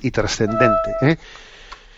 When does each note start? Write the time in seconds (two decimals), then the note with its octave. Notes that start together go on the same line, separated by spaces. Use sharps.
0.48 E5